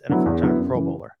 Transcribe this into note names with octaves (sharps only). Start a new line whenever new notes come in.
D3 F#3 B3 E4
E2
D3 F#3 B3 E4
F#2
C#3 E3